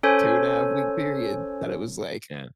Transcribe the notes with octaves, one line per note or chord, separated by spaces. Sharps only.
C#4 A4 C5 C#5 G#5